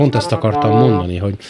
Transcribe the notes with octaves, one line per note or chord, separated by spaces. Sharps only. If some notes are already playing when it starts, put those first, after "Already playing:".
D4
F3
E3
A2
D3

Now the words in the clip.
Pont ezt akartam mondani, hogy